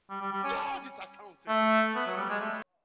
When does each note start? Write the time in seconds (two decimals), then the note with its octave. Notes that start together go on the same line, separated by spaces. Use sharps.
0.10 G3
0.21 G3
0.32 G3
0.44 C#4
1.48 A3
1.95 B3
2.06 F#3
2.17 G3
2.29 G#3
2.40 A3